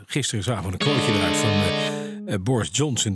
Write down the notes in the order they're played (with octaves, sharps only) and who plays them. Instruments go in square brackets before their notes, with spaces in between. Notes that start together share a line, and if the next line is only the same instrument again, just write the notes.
[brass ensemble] D3 [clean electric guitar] G#3 [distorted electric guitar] C#5 D#5